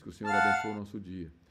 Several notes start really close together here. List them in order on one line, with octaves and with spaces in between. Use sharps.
A5 F6 F5 F#5